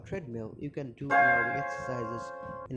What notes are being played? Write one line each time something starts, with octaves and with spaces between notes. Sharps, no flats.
C#4 C5 F5 G#5